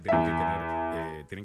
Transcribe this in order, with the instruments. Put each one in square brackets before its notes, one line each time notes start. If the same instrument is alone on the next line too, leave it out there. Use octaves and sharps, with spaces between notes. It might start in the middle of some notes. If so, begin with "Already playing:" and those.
[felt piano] E2 E5